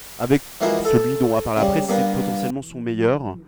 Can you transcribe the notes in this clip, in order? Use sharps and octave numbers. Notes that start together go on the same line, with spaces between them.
E3 F3 G#3 A#3 E4 F#4
A4
C#3 G3
G2 A#3 B3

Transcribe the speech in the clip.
avec celui dont on va parler après, c'est potentiellement son meilleur.